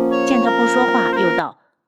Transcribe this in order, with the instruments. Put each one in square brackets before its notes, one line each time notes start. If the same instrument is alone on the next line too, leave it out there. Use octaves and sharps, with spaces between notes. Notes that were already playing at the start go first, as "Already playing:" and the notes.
Already playing: [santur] F3 A#3 C#4
[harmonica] C#5
A#4
C5
A#4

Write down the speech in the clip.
见他不说话，又道